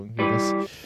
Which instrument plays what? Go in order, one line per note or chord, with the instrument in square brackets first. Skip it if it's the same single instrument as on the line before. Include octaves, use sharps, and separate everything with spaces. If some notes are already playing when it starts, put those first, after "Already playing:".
[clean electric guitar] E3 G3 B4